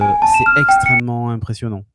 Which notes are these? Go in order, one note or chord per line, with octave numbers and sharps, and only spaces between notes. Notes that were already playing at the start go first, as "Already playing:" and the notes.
G#5
A5
E7
F6
G5
C#7